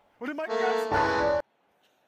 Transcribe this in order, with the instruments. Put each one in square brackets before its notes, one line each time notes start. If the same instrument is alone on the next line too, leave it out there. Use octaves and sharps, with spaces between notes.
[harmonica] A3 A#3
[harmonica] E3 G#3 C#4 [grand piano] A5 F#6
[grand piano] D5